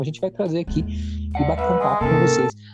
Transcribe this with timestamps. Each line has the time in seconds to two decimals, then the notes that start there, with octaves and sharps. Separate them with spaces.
0.67 D#2 G#3
1.35 D5 F#5
1.58 C2 B4 E5 F#5
1.80 G#3 G#5
2.01 C3 A#3 C#4 A4 A#4